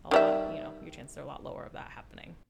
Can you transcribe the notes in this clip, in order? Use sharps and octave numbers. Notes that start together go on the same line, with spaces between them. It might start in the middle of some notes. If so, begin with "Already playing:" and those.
D#3 G3 E5